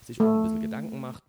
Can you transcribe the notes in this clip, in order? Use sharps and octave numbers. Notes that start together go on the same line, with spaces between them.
A3